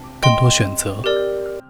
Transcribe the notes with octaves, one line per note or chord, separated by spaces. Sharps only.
D#5 G5 C6
G4 A#4 D5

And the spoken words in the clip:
更多选择。